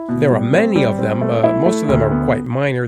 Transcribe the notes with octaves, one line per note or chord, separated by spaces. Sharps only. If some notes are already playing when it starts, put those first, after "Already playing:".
Already playing: E4
B2
G3
C4
G3
C4
A3
E4
A3
D2
B3